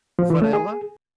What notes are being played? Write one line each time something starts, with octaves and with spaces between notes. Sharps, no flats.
F3
E3
A3
G#4